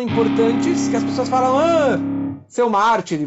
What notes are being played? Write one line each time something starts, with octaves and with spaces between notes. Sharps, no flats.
G#2 C#3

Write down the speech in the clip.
importantes, que as pessoas falam, ah, seu mártir,